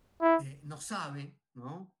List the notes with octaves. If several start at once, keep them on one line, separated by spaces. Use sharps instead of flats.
E4